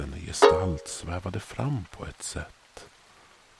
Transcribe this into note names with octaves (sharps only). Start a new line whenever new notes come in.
G#4 A#4 C#5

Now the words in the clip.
en gestalt svävade fram på ett sätt.